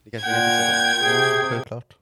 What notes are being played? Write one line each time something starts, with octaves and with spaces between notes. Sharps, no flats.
A#2 F#5 G5 G#6
C3 G#4